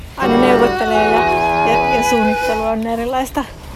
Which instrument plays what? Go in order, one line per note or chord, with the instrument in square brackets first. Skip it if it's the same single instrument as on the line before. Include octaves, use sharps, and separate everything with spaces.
[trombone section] A2 D3 G3 [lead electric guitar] F#4
[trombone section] E2 [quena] G#5
[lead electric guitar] B4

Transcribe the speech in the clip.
aina neuvottelee ja, ja, ja suunnittelu on erilaista,